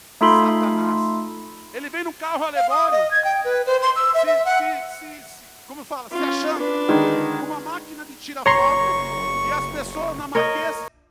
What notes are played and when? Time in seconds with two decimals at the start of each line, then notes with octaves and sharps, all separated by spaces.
0.21 A3 D#4 F4 A4 B5 C6
2.56 F5
2.70 D#6
2.92 D#5
3.11 G#6
3.25 G5
3.44 B4
3.66 C5
3.82 C6
3.96 E6
4.14 E5
4.27 E5
4.45 F#5
6.12 C#4 F4
6.58 D4 B4
6.88 D3 D#3 G#3
8.46 F#1 C#5 A#5 C6 C#6
10.35 A#4 C#5 D#5